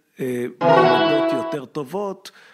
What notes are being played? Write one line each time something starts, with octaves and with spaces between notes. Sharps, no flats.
E3
A#4
F#4
E4